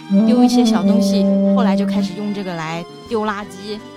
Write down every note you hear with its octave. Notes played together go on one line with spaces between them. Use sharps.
G3
A3
B3
B3
A3
G3